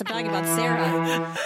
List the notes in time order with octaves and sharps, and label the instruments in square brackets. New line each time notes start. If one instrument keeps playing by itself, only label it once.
[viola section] E3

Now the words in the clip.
I'm talking about Sarah.